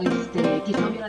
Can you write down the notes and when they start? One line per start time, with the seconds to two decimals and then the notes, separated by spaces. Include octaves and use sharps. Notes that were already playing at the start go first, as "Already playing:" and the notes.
0.06 C4
0.10 F3 A#3
0.38 A#3
0.44 G3 C4
0.74 C4
0.77 F3 A#3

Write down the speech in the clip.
Este, quizá hubiera